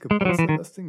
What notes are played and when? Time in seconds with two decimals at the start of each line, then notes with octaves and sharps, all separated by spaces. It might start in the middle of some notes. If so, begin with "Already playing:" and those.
0.11 G#3
0.21 G3
0.25 F#3
0.29 F3
0.39 E3
0.49 D#3